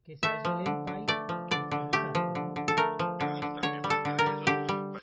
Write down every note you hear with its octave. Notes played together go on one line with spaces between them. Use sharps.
A3 E5
F3
D3
D3
A3 D5
F3
D3 D5
D3
A3 G4
F3
D3
D3
A4
A3 A#4
F3
D3
D3
D3 C#5
G3
A4
D3
A#4
G3
D3 G4
G3